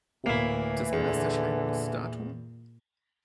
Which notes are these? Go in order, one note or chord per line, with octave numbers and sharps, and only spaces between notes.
D2 A2 E3 A#3 E4
E2 A#2 D3